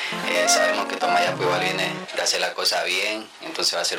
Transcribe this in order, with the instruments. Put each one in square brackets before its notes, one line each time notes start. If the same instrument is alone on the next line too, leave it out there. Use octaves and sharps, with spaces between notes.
[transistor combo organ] F3 A3
A3 C4
D#4
[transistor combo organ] A#3 C#4 [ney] D#5
[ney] F5
D#5
[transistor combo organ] A#3 C#4 [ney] F#5
[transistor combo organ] A3 C4 [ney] F5
[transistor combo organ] A3 C4
C#3 F3
C3 D#3
[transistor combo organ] C#3 F3 [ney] A5
[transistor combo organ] D#3 F#3 [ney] F#5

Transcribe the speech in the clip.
Eh, sabemos que Tomayapo igual viene de hacer la cosa bien, entonces va a ser